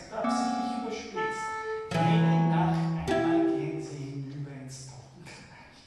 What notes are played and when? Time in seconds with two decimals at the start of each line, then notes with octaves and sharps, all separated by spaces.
0.24 A#3 C4 C#4 F#5 D6 E6
1.16 A4
1.91 E3 F#3
3.08 E4 G4